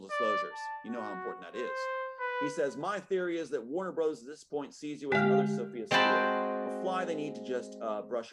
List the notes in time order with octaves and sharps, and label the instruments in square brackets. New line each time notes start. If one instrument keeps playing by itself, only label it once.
[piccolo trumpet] D5
A5
F#4
C5
B4
[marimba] D3 G#3 [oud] G4 F5
[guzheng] G#3 C4 F#4 G5 A5 B5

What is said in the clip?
disclosures. You know how important that is. He says, My theory is that Warner Bros. at this point sees you as another Sophia Stewart, a fly they need to just uh, brush